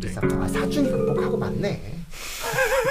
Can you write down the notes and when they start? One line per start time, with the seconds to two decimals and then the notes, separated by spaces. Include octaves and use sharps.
0.23 C#2 C#3 F#3 F#4
0.55 A4
0.85 C5
0.93 A#4
1.00 A4
1.07 A#4
1.17 F#4